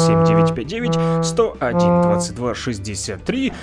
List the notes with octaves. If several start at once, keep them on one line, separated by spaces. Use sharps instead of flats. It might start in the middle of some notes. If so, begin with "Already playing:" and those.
Already playing: E3
E3
F3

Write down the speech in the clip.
7959 101 22 63.